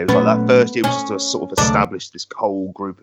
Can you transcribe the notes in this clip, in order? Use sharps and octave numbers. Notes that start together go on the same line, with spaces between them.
A#2 F#3 A3 B3 C#4
C#4
D#2 C#3 F#3 A3 D4